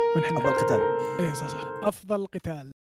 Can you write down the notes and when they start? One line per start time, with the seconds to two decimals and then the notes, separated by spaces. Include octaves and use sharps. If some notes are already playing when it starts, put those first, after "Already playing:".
Already playing: A#4
0.44 C5
0.57 A#4
0.69 A4
0.81 A#4